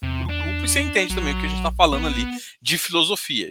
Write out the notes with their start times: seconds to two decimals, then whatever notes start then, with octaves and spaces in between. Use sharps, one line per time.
0.03 E2 C3
0.29 D4
1.10 A#1 F#3
1.93 B3